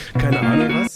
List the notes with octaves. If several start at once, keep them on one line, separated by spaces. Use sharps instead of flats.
B2
F#4
A#3 F4
D#4
F4
A#3 F#4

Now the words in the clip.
keine Ahnung was.